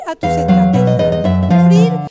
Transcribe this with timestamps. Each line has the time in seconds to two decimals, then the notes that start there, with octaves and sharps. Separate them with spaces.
0.23 E2 F5
0.48 F#3 F5
0.73 B2 E5
0.87 D#5
0.99 E2 D#5
1.12 D#5
1.24 F#2 E5
1.43 E5
1.50 F3 F5
1.75 D3